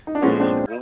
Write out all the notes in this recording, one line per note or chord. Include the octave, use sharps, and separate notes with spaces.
D#4
D4
A#2 F3 G#3 B3 C#4
C4 D4